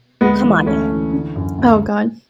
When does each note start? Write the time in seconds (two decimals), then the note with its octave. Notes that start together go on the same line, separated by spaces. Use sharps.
0.21 D2 G#3 B3
0.44 E3
0.66 D2 A3 C#4
0.90 E3
1.13 D3
1.36 F#2
1.58 D2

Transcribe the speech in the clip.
come on now. Oh God,